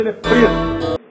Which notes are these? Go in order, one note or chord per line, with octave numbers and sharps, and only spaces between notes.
F#1 E2 A3 D4 E4 A#4 D6
F#2
B2 A#3 D#4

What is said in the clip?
ele é preto.